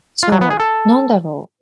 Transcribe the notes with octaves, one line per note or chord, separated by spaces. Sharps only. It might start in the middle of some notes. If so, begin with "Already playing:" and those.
F4
F#3
B3
G#4
A4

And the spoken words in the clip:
そう。なんだろう。